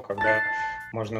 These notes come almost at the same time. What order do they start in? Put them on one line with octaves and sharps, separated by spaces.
A5 A6 F#6 C7